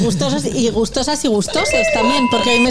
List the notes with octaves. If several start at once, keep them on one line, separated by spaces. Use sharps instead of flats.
C7
E7
B5
G7
D#7